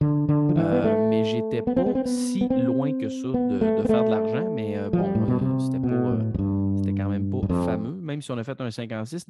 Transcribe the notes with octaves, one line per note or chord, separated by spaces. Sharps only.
D3
D3
F3
E3
B3
A3
B3
C4
B3
C4
B3
B3
C4
B3
A3
B3
A3
F3
G3
A2
B2
C3
B2
A2
F2
G2
G2
F2